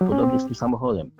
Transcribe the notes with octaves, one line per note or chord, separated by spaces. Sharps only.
F#3
C#4
C4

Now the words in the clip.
podobnie z tym samochodem.